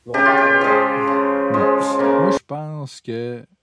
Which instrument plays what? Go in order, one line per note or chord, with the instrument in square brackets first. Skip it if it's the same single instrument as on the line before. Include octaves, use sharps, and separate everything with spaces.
[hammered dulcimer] C#3 G4
F4
G4
F3 G#3
C#3
F3 G#3
C#3 A#3